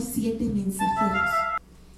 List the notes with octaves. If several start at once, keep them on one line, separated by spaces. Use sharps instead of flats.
A5
E5
F5
E5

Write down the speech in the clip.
siete mensajeros.